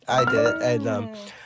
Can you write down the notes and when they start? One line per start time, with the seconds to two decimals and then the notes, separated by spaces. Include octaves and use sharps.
0.18 E6
0.27 F6
0.37 D5
0.46 F6